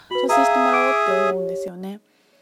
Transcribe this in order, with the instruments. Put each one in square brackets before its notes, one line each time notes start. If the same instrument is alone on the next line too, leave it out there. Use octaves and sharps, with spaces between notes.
[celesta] F#4 B4 [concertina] B5
[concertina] G#4 E5 D#6 [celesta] F5 A#5
[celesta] D6 D7
G4 C#5